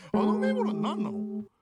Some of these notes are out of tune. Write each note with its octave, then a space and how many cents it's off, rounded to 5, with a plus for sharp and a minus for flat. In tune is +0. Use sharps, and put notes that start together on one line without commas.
G#3 +40 G4 -5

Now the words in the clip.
あのメモ欄何なの？